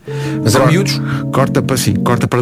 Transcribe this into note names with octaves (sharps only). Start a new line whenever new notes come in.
C#3 A4
D#4
A3
C#4
C#3
A3
C3 C#4
F#3 A#3
C3
F#3 A#3